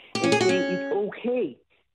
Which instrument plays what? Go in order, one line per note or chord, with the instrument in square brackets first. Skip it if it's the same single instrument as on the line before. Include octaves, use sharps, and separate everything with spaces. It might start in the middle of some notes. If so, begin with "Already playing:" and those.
[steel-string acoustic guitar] G4
C#4
G#4
F#4
C#4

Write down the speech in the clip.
and saying it's okay.